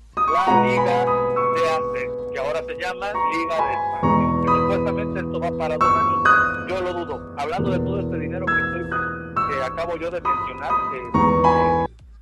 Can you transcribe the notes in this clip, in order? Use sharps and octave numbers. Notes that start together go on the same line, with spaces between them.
D#6
C#6
B5
B2 G#3 B3 F#5 A#5
G#5 B5
B5 D#6
C#6 E6
A#5 C#6
G#5 B5
E2 B2 G#3 B3 A#5 C#6
B5 D#6
C#6 E6
D#6 F#6
E2 B2 A#3
E6 G#6
D#6 F#6
C#6 E6
B5 D#6
B5 D#6
E2 D#3 G#3 B3 A#5 C#6
G#5 B5